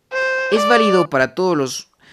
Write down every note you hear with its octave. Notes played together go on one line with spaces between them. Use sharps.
C5
D5